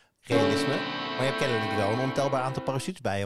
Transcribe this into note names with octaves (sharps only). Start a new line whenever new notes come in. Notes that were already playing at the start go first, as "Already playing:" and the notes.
A#2 D3 C4 C#4 E4 E5 G5 C#6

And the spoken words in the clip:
realisme. Maar je hebt kennelijk wel een ontelbaar aantal parachutes bij je.